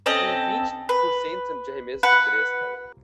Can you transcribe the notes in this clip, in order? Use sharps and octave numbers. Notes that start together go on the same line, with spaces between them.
C4 C#4 A4 D#5
B4
B4 F#5